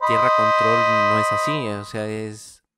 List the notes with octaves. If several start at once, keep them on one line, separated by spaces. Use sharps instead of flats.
C5 D#5 B5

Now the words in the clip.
tierra control no es así, o sea, es